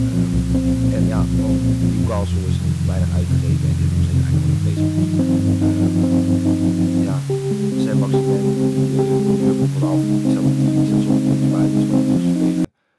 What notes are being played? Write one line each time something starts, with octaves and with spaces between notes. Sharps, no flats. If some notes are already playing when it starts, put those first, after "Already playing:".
Already playing: C2 A#2 C4
F3
C2
C4
A#2
F3
C2
C4
A#2
F3
F2
F2
C3
D#3
F2
F2
C3
D#3
F2
F2
C3
D#3
G2
D#4
F3
C4
G2
D#4
F3
C4
G2
D#4
F3
C4
C#3
G4
G#3
C4
C#3
G4
G#3
C4
C#3
G4
G#3
C4
C#3
D#4
G#3
C4
C#3
D#4
G#3
C4
C#3
D#4
G#3
C4
F3
D#4